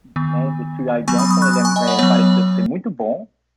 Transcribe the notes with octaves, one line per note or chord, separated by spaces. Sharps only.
D#3 B3
F#3 B3 G#5 C#6
B5 D#6
B5 D#6
C#6 F#6
B5 D#6
G#5 C#6
D#5 G#5
C#5 F#5
F#3 B3 C#5